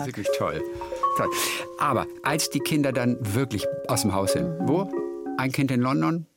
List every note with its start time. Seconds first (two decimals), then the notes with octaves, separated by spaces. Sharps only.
0.25 G#4 C#5
0.59 F4
0.81 A#5
0.92 C5
1.03 C#6
1.25 F4 C6
1.59 C5
1.92 F4
2.26 G#4 C#5
2.60 F4
2.93 G#4 C#5
3.26 C#4
3.60 G#4 C#5
3.93 C#4 G#5
4.26 G#4 C#5
4.60 C#4
4.93 F4 G#4
5.26 C#4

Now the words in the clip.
ist wirklich toll. toll. Aber als die Kinder dann wirklich aus dem Haus sind, wo? Ein Kind in London?